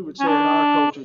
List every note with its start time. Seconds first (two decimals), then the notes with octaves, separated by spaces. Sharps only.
0.20 C#4
0.27 D4